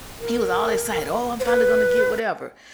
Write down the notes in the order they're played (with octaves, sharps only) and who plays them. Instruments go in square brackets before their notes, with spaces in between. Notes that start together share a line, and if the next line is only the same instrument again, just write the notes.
[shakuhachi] A#4
C5
B4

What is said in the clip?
he was all excited. Oh, I'm finally going to get whatever.